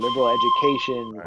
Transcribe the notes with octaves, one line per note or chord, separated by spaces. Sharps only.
C6